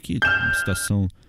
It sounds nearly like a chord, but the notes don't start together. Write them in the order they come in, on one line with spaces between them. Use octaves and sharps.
G6 E7 F6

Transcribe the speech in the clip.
que, numa situação